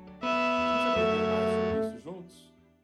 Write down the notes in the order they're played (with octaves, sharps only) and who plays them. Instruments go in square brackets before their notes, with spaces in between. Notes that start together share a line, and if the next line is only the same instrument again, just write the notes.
[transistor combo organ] B3 [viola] E5
[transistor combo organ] F#2 [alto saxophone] A3